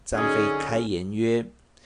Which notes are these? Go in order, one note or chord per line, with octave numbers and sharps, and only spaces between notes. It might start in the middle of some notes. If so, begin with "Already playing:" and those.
F#2 D3 C#4 D#4 G#4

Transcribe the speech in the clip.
张飞开言曰